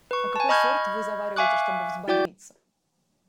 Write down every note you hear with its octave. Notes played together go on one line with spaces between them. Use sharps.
B4 C#6
G#5 A5
D#5 B5 C#6 F6 G6 G#6
E5 F5 G#5 C#6 D6 F#6
E4 F#4 D5 G5 D6 G6